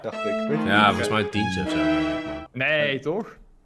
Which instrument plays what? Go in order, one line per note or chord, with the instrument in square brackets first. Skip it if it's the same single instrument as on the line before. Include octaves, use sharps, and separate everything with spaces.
[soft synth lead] A3 [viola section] E5
[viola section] D#3 F3
G#4
[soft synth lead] F#2 [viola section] G#5
[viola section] E3 E5 G5 [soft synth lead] D#4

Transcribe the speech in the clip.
dacht ik. Weet ik Ja, niet. volgens mij een tientje of zo, meen ik. Maar... Nee, toch?